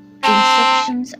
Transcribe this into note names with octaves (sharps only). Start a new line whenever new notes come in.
C4 A5